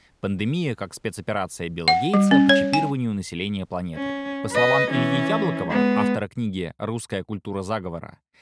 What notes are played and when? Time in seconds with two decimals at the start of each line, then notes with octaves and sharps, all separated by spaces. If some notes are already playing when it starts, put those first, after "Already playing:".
1.88 F#5
2.14 G3
2.31 C#4
2.49 C#5
2.73 G#5
3.95 C#4
4.51 B4 D#5
4.91 E3 C#4
5.68 G#3 B3